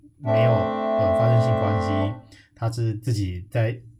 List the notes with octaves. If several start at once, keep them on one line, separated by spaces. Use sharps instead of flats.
A3 C4 D4 E5